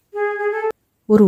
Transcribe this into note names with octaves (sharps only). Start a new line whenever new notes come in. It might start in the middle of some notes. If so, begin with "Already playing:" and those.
G#4
G#4
A4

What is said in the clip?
ஒரு